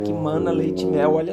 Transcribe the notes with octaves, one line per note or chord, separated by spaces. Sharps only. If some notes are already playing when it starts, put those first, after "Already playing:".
Already playing: G#2
F#2
F#2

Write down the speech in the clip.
que mana leite e mel. Olha